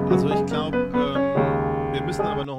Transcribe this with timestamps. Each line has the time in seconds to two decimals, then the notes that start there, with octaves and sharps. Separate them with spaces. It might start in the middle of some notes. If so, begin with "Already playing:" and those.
Already playing: F#2 C#3 G#3 B3
0.10 F#3 F#4
0.31 G#3 G#4
0.51 A#3 A#4
0.73 B3 B4
0.94 B3 B4
1.15 C#4 C#5
1.35 D#2 C#3 G#3
2.19 G#3 G#4